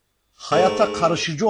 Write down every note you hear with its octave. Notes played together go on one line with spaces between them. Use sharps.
G#2 A3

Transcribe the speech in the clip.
hayata karışıcı